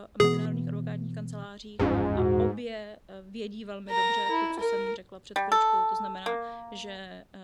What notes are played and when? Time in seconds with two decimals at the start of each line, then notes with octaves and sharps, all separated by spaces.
0.20 B2 E3 B3 G#4
1.79 G1 E2 G#2 F3 C#4
2.15 E2 A#2 F#4
3.89 A#4 A#5
4.31 E4
4.59 A#4
5.36 G3
5.52 A4
6.26 A#3